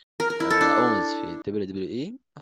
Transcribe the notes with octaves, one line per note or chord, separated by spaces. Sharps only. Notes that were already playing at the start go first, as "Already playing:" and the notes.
A#4
A#4
E4
A4
D4